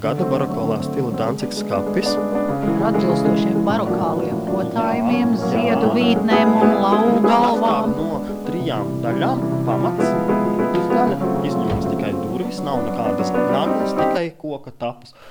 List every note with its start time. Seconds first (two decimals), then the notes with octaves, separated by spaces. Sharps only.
0.04 D3
0.18 F#3 A3 C4
0.33 D3
0.49 F#3 A3 C4
0.64 D3
0.79 F#3 A3 C4
0.96 D3
1.10 F#3 A3 C4
1.26 G#3
1.41 B3 D4
1.57 G#3
1.72 B3 D4
1.86 G#3
2.03 B3 D4
2.17 G#3
2.32 B3 D4
2.49 C#3
2.63 E3 G#3
2.79 C#3
2.94 E3 G#3
3.09 C#3
3.25 E3 G#3
3.40 C#3
3.55 E3 G#3
3.70 A2
3.85 F3 A#3 D4 F#4
4.00 A2
4.16 F3 A#3 D4 F#4
4.32 A2
4.47 F3 A#3 D4 F#4
4.63 A2
4.77 F3 A#3 D4 F#4
4.93 A2
5.08 F#3 A#3 C#4
5.24 A2
5.38 F#3 A#3 C#4
5.54 A2
5.69 F#3 A#3 C#4
5.85 A2
6.01 F#3 A#3 C#4
6.16 G#3
6.31 B3 E4 G#4
6.46 G#3
6.61 B3 E4 G#4
6.77 G#3
6.92 B3 E4 G#4
7.07 G#3
7.23 B3 E4 G#4
7.37 G#3
7.53 B3 D4
7.68 G#3
7.84 B3 D4
8.00 G#3
8.15 B3 D4
8.29 G#3
8.45 B3 D4
8.60 C3
8.76 E3 G3
8.91 C3
9.06 E3 G3
9.22 C3
9.37 E3 G3
9.52 C3
9.67 E3 G3
9.83 F3
9.98 G#3 B3 E4
10.14 F3
10.28 G#3 B3 E4
10.44 F3
10.59 G#3 B3 E4
10.74 F3
10.90 G#3 B3 E4
11.06 C#3
11.20 F#3 A3 C4 F4
11.36 C#3
11.51 F#3 A3 C4 F4
11.66 C#3
11.81 F#3 A3 C4 F4
11.96 C#3
12.12 F#3 A3 C4 F4
12.28 F#3
12.42 B3 D4
12.58 F#3
12.73 B3 D4
12.89 F#3
13.04 B3 D4
13.19 F#3
13.34 B3 D4
13.49 G3
13.65 C4 D#4 G4
13.80 G3
13.96 C4 D#4 G4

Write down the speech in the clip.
gada barokolā stila Danciks skāpis ar atbilstošiem barokāliem rotājumiem, jā, ziedu jā, vītnēm un lauku galvām. No trijām daļām pamats. Vidusdaļa izņemās tikai durvis, nav nekādas naglas, tikai koka tapas.